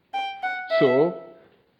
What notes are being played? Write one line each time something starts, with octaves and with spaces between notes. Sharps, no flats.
G5
F#5
E5